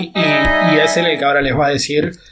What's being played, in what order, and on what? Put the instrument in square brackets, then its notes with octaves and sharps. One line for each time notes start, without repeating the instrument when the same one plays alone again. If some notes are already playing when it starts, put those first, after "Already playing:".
[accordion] G3 E5 G#5 [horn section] D#4 D#5